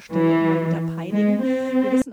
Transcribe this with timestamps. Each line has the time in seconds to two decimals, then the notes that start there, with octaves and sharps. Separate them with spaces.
0.13 E3
1.12 G#3
1.46 C4